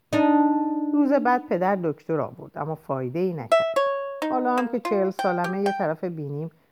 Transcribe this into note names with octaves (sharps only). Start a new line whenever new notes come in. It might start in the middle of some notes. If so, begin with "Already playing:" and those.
D4 D#4
E5
C#5
D#4
A#3
F4
G5
G4
G5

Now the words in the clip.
روز بعد پدر دکتر آورد اما فایده ای نکرد. حالا هم که چهل سالمه یه طرف بینیم